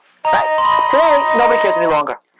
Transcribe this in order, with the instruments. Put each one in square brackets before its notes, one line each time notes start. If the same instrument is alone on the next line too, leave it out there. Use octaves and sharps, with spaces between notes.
[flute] D#5 [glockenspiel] A#5
[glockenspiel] C6
B5
A#5